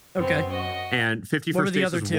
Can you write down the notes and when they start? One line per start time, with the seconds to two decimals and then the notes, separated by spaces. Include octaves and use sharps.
0.19 F#2 B3 C4
0.51 F#4 D#5